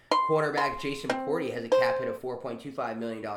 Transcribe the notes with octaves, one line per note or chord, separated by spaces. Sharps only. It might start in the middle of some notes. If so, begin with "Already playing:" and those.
C6
C6
C4
C5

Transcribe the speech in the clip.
Quarterback Jason McCourty has a cap hit of $4.25 million